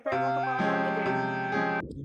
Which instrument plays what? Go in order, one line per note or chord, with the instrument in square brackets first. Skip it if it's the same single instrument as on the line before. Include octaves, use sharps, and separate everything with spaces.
[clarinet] D#5
[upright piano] C3 [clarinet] F5
[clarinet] G5
[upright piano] F3 G#3 C#4 G#4
[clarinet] G5
[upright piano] C3
F3 G#3 C#4 G#4